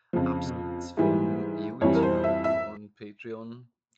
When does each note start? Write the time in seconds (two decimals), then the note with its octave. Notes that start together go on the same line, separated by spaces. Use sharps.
0.13 F2 C#3 F3
0.97 G#2 E3 G3
1.81 F2 E3 G3 C#5
1.95 A#4
2.03 C5
2.24 E5
2.44 E5